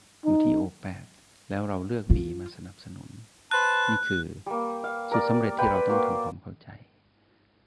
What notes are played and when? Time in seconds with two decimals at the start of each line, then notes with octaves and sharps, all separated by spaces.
0.25 D#4
2.10 F4
3.51 B4 C5 A5 F#6
4.46 G3 A#3
4.84 F5
5.12 A#4 D5
5.58 B4 G5 B5 C6
5.89 A#3 F#4 C5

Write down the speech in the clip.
อยู่ที่โอแปดแล้วเราเลือกบีมาสนับสนุนนี่คือสุดสำเร็จที่เราต้องทำความเข้าใจ